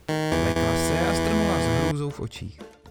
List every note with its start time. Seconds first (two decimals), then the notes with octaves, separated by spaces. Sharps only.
0.09 D#3
0.32 E2 E3
0.55 E2 E3